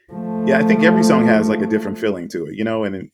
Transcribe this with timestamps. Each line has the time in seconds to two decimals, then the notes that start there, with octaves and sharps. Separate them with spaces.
0.13 F3 A3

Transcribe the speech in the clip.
Yeah, I think every song has like a different feeling to it, you know, and